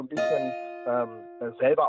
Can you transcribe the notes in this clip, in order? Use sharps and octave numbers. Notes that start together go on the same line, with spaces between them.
F4 D#5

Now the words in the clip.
ein bisschen ähm, selber